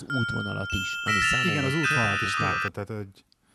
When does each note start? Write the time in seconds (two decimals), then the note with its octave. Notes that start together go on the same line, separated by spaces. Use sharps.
0.10 F6
0.70 E7 G7
1.07 E6 F6 A#6 B6 D7 E7
1.22 A6 E7 F7
1.83 D#6 F#6 G6 D#7 E7
2.34 D6 D#6